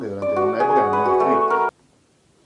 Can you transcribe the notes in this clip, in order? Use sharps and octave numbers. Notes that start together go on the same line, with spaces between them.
D5
F#4
G#4
F#5
B4
F#4
A3
A#4